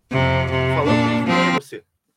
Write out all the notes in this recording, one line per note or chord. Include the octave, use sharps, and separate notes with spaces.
F2 C3
C3
A#2 D4
F3 C4